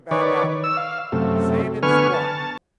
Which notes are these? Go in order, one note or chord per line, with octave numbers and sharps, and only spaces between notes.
D#3 B4 C#5 D5
E6
F5
F#2 C3 A3
D3 B3 B4 G#5 C#6 F6
A5